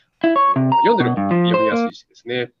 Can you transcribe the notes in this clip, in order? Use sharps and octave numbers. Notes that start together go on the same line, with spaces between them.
E4
C#5
C3
A#5
B2
G2
F3
C5
A#3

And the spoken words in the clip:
あの読んでる方も読みやすいしですね。